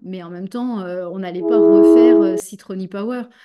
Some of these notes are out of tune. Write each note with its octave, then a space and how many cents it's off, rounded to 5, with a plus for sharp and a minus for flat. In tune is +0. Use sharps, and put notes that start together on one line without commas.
E4 +0 G#4 +5